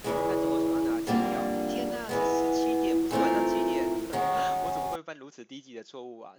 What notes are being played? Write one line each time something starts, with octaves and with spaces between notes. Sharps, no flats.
E2 C#3 E3 G#3
F2 D3 G3 A#3 D4
E3 G#3 B3
E3 A3 C4 F4 A#4
D#3 G#3 C#4 F#4